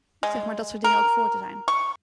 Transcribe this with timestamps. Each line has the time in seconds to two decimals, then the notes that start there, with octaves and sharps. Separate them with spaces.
0.23 G#3
0.84 A#4
1.68 C#6